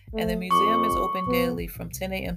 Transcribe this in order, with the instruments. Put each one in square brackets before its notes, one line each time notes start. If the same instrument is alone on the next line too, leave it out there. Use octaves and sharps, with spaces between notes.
[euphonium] A3
[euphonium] F2 [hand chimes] C#6 D6
[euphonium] B3